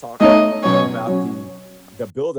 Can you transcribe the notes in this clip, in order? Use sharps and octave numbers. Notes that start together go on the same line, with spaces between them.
A3 D#4 A4 C#5 D#5
B2 F#3 C#4 C#5
F#3 C#4 F#4